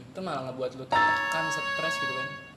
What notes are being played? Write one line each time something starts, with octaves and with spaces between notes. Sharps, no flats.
C#5 A#5 E6 A6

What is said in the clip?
itu malah ngebuat lu tertekan stres gitu kan.